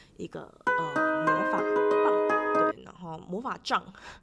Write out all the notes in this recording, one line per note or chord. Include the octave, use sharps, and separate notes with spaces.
B4
D#4
C5
G#4
B4
D#5
G#4
D#4